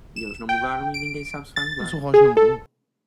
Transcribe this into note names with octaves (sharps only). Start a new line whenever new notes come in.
E7
G5
D7
A6
G#4
A4